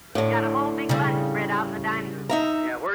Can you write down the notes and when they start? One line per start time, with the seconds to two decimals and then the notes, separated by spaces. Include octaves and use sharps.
0.15 A2 D3
0.89 C#3 G3
2.29 D#4 E5 A#5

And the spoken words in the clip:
We've got a whole big lunch spread out in the dining room there. Yeah, where